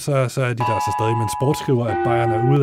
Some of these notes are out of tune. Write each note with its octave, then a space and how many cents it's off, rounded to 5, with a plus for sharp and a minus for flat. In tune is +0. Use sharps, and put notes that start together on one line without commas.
D#5 +0 G#5 +20 B5 +0
F4 +0 G5 +0